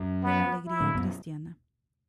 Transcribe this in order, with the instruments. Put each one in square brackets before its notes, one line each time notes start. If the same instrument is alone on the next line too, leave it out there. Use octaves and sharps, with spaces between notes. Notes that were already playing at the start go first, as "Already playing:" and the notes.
Already playing: [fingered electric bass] F#2
[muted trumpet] B3
E4
[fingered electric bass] A2 D3
F#2 B2